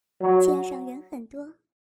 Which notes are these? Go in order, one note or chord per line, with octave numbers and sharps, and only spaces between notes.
F#3